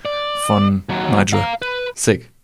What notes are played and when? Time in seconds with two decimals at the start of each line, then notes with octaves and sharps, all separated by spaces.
0.05 D5
0.89 D#2 F#3
1.33 F5 A#5
1.62 B4